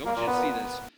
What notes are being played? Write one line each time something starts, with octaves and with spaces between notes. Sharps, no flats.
A#3
A#2
B3